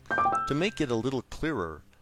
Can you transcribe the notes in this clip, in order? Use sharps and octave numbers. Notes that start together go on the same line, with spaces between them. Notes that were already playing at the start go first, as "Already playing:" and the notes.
G6
D6
G5
E6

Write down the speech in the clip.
To make it a little clearer,